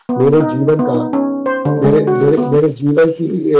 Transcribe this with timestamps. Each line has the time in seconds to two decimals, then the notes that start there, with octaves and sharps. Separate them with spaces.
0.09 B3
0.40 D#4
0.79 B3
0.94 D#4
1.13 C#4
1.46 C5
1.65 D3
1.84 G#3
2.07 F#4
2.37 B3